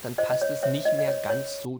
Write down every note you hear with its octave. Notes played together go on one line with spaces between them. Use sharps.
C5 D#5
D#5
C#5
C5 C#5 E5
D#5
D#5
C5 C#5
C#5